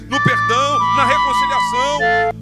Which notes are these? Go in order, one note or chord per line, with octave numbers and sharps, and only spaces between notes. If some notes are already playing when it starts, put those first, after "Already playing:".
D6 A6
B5
A4 F5 A6